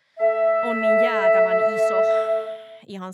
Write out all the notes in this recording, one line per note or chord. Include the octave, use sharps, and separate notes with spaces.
A3 A4 E5